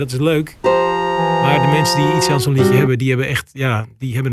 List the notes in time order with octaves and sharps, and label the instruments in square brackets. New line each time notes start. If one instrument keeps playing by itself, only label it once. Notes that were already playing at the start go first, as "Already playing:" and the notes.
[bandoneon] F3 A#5 [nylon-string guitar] G4 C5
[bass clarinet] E3
F#4
[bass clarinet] G#2 [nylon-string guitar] C3 G3 F#4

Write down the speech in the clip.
Dat is leuk. Maar de mensen die iets aan zo'n liedje hebben, die hebben echt, ja, die hebben